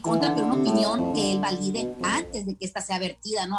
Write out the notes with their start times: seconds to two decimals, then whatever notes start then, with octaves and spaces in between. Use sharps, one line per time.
0.05 E3
0.20 D3
0.36 D3
0.51 C3
0.66 A2
0.98 F2
1.13 D3
1.75 B2
2.00 F2
2.10 F2